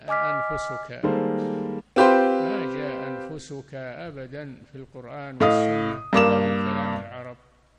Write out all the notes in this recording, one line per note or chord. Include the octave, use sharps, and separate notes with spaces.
D#5 G#5 D6 F6 B6
D#3 G3 G#3 A#3 A4 C5
C4 F4 G4 B4 C5 C6
A2 D#5 F5 D#6
G2 A#3 D6 E7